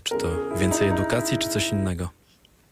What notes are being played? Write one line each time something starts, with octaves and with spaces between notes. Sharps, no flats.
E2 C#3 G#3 A#4
G#4
E4
E4
D#4
D#4
E4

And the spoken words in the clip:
Czy to więcej edukacji, czy coś innego?